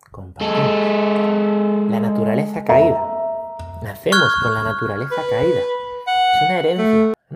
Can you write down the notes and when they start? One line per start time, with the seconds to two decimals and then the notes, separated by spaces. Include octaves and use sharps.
0.41 G#3 A4
2.69 E5 A#5
4.12 C#6 F6 F#6 G#6
5.11 B4
6.07 F#5
6.78 A3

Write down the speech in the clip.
Compartimos. La naturaleza caída. Nacemos con la naturaleza caída. Es una herencia.